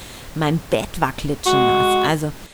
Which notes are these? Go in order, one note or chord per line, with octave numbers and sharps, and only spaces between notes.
G#3 F#4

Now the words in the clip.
Mein Bett war klitschenass. Also